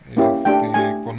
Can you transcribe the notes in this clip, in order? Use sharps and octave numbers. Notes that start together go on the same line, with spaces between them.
A#3 C#4 E4 G4
A3 D4 G4 G5
A3 D4 G4 G#5